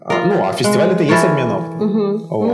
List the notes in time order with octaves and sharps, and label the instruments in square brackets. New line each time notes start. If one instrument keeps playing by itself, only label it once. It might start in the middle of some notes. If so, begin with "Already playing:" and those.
[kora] F4 A#4
G#3
E3 A4 A#4 C#5